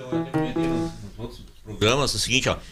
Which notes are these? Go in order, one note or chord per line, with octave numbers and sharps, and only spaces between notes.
E3
D#3
E3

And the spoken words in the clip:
Eu até comentei nos, outros programas o seguinte, ó,